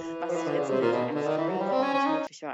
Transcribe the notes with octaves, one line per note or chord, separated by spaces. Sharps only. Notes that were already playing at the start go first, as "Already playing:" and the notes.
Already playing: E3
F3
E3
D3
C#3
C3
A#2
B2
D3
D#3
E3
F#3
G3
C4
C#4
C#4
D#4